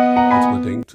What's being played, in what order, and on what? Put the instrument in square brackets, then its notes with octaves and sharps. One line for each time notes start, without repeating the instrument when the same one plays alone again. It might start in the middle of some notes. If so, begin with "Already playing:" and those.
Already playing: [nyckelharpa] B3 [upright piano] D#5 F#5
[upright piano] F#5 A#5
G#5 B5